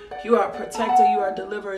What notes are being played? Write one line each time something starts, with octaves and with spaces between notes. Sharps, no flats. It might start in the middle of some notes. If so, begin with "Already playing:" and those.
Already playing: G#4
D5 F#5
G#4 C#5 E5
D5 F#5
A4 A5
B5
F#5 A5
E4